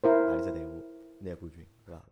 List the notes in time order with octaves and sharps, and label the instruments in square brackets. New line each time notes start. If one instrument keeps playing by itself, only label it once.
[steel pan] E4 A#4 C5